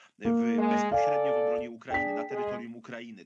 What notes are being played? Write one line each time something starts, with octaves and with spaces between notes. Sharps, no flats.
A#3
G#3
A4 D5 F5 G#5
D4 G#4 G5 B6
G#3 G#4